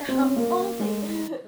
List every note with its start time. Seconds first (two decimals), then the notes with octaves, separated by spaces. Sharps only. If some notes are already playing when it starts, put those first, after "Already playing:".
0.08 C4
0.22 C#4
0.36 A#3
0.79 G#3